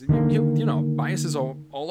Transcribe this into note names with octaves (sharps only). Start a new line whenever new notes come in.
D3 D#3 G3 A#3